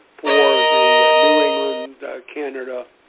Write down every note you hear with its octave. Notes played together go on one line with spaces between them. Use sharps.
A#4 D#5